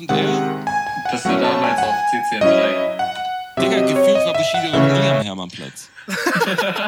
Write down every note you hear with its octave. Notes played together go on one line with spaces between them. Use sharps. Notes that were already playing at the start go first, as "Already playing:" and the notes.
C3 D#3 G#3 C4 F#5
G#5
G#5
F#5
F#3 A3 C#4 E4 F#5
A5
G#5
F#5
G#5
F#3 C#4 E4 D#5
F#5
C3 F#3 C4 E5
D#5
C#5
D#5
E5
F#5
C#3 E3 A3 C#4 E5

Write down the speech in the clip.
und er? Das war damals auf CCN 3. Digga, gefühlt war Bushido noch nie am Hermannplatz.